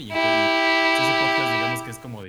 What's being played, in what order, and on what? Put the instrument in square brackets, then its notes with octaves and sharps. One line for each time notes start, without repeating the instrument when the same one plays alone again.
[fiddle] E4 G4